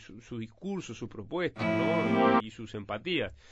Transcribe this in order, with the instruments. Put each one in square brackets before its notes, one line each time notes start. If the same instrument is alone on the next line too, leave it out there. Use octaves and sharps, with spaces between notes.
[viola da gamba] A2 F3 E4
[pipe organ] A#3 C4 G4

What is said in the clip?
su, discurso, sus propuestas, ¿no? Y, sus empatías.